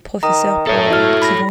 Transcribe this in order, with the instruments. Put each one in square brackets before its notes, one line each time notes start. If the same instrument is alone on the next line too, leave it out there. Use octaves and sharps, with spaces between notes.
[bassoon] D#3 [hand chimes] A#5 D#6
[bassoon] A3 [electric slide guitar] A4 C#5
[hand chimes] E4 F#4 F6
B5 A#6